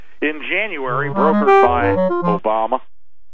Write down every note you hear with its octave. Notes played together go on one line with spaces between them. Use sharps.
C#3
G3
G#3
G4
E2
G2
F#3
F4
F3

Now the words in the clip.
in January, brokered by Obama.